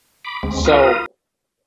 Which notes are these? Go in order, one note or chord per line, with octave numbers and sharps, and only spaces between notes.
B5 D6
D2 G#3 C4
F4 A#4 B4 F5 D#6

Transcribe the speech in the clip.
So